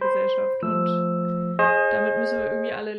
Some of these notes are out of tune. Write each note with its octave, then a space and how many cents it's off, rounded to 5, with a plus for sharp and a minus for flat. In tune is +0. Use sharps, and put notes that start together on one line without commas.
C5 +0 B5 +0
F3 +0 A3 +0 E6 +0
G#4 +5 C5 +40 D#5 +0